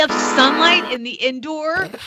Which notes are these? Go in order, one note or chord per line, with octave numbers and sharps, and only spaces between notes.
G#3 B3 D#4 F4 A4 D5